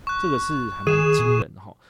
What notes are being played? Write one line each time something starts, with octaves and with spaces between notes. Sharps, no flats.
C#6 F#6
D#3 G#4 D#7 E7
A#2